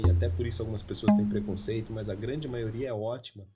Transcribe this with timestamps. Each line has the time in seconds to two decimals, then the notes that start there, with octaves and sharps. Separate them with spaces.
0.04 F2
1.08 G#3